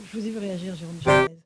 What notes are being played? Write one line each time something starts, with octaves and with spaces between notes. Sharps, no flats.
G1 C3 G4 D5